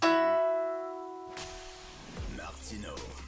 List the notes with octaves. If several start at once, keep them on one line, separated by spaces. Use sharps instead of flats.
E4 F#4 E5